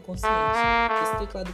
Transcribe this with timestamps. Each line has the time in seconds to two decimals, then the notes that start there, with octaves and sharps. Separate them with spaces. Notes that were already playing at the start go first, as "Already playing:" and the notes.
0.23 A3
0.55 A#3
0.88 A3